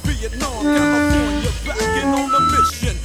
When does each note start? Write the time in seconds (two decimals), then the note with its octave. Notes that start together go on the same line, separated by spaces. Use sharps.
0.60 D4
1.75 A4
2.01 C#4
2.27 E6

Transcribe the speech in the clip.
Vietnam, California, backing on a mission.